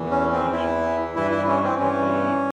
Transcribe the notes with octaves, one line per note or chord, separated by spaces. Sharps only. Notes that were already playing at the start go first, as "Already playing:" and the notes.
Already playing: E2 E3
C#4
C4
E2 E3 E4
G2 E3 E4
E4
C#4
C4
G2 E3 C#4